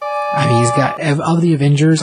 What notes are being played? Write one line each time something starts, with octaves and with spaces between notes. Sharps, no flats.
D5 G#5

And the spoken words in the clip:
I mean, he's got of the Avengers.